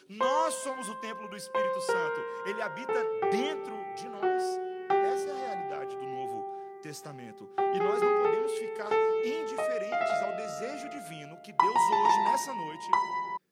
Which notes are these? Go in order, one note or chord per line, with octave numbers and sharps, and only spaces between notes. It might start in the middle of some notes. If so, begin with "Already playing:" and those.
C5
C5
A#4
A4
G4
F#4
G4
G4
G#4
G#4
A4
A4
D#5
F5
E5
F5
B5
A#5
A5
A#5
A5
A#5
B5